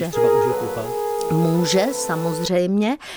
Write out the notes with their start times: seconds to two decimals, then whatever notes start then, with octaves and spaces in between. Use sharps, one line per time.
0.13 G#4 A#4
0.48 D3 F#3 A#3 A4 B4
0.82 G#4 A#4
1.17 C3 E3 A3
1.52 A4 B4
1.86 D3 F3 A3 C4 A4 B4